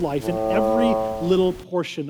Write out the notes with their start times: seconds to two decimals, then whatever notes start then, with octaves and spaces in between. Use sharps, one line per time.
0.21 A2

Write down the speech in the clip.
life, in every little portion